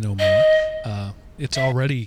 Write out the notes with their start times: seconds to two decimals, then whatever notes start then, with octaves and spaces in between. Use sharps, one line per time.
0.19 D#5
1.55 E5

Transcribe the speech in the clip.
no more. Uh, it's already